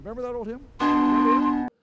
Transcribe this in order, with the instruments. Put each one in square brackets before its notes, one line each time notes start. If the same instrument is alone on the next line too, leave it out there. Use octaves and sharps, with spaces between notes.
[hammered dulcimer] B2 G#5 [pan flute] D4 [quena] C6